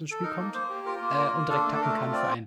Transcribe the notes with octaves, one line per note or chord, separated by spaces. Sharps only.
A4
D#4 A#4
A#3
A#3 C5
G4
F4 A#4
A#3
F4 A#4
A#3
D4 A4
A3
A4
A3 A#4
F4
C4 D5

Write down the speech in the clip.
ins Spiel kommt äh, und direkt tappen kann für ein